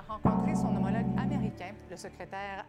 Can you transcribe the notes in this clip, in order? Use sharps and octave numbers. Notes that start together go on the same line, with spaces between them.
C2 F#3 A3